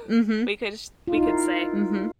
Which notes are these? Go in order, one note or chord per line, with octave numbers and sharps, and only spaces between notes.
F4
D#4
F4
E4
A#4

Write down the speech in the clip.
Mm-hmm. we could we could say, mm-hmm.